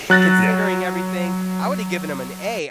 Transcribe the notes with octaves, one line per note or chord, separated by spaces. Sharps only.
F#3 F#6 A6 A#6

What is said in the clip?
Considering everything, I would have given him an A.